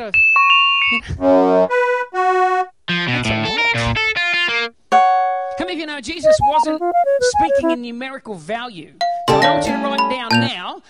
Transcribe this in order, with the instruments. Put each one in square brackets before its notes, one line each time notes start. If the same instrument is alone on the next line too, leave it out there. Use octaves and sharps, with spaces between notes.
[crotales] E7
C#6
F7
C#7
[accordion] F#2
B4
F#4
[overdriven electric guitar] F3
B2
A2
A4
A#4
A#2
A4
F4
F4
A#3
[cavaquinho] C#5 F#5
[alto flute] D#5
G#5
A#5
D#4
F4
F5
C#5
B4
G#5
C#5
E4
[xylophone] F5
[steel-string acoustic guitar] C#3 G4 A4 [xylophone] C6
[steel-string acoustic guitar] D#3 D4 [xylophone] C#5 F5 A#6
[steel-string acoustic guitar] G3 A3 C#4
[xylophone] B5
[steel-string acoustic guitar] A#2 [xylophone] A5 G6 F7